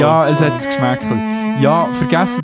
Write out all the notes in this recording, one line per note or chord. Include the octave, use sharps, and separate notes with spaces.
E4
C#4
A3
B3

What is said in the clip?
Ja, es voll. hat das Geschmäckchen. Ja, vergessen